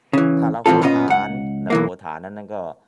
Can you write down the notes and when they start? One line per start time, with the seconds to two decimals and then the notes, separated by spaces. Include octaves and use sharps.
0.13 C#3 E3
0.66 A#2 E3 F3 C4 F4 A4
0.82 A#2 B3 C#4 E4 F4 D#5
1.08 C#2 F#5
1.70 B1 E3 A#3